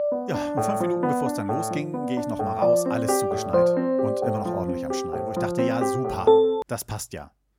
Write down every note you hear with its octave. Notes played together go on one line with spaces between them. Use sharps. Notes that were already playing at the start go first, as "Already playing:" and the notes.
Already playing: D5
B3
D4
A2
F3
B3
D4
A2
F3
B3
D4
A2
F3 D5
C4
G4
A2
F3 C5
C4
G4
A2
F3
C4
G4
A2
F3
C4
G4
A2
C4 A4